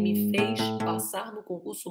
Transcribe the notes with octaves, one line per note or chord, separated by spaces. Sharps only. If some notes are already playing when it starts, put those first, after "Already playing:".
Already playing: G#2
A2
A2
A2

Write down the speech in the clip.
me fez passar no concurso